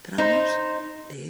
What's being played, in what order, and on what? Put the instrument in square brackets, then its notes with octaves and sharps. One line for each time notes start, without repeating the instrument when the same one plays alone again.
[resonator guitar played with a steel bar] D#4 C5